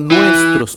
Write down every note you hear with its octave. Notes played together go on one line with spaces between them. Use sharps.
E3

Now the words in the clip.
nuestros